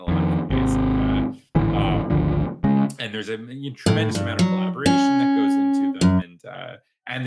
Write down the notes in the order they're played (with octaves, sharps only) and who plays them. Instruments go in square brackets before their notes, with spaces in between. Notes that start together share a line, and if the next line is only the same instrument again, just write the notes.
[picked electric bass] F2 D#3
G#1 C3
G#1 D2 A2 E3
G#1 D2 D3 F3
C#3 G#3
[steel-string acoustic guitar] A2
G2
F#3
C#4
F#2